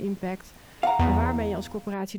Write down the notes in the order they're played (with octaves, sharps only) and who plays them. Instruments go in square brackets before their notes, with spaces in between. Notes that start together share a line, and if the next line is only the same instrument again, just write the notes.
[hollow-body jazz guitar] F5 F#5 A#5
[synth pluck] E2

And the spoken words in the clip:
impact en waar ben je als corporatie